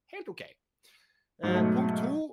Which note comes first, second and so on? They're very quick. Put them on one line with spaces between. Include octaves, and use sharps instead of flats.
G#2 F#3 G#3 A3 B2